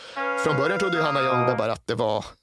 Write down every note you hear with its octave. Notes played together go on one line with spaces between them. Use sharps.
C#4 B4 F5
A#3 D#6
B2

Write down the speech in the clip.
Från början trodde ju Hanna Ljungberg bara att det var